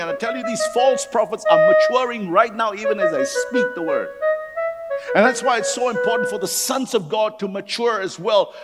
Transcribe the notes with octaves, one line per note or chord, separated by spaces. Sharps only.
C#5
E5
E5
D#5
C#5
D#5
C#5
D#5
C#5
B4
B4
C#5
D#5
E5
C#5
B4
A#4
B4
C#5
B4